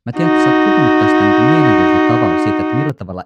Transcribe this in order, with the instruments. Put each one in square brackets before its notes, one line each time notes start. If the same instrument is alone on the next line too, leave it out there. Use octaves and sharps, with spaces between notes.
[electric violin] D#4 F#4